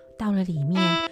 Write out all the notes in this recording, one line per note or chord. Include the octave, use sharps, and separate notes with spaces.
E4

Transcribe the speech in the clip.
到了里面，